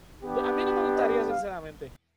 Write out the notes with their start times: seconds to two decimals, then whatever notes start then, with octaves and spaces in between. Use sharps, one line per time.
0.22 B3 D4 G4
0.94 D#5
1.30 F5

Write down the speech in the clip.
a mí no me gustaría, sinceramente.